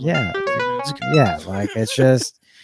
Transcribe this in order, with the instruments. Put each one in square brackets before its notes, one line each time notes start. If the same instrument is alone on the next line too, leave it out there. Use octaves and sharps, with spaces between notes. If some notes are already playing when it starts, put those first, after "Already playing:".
[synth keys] F5
G4
C#5
B4
C#4
F5
E6
F5